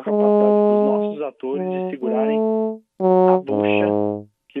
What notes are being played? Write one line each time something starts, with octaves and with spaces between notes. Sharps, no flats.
G#3
F#3
A3
F#3
G#2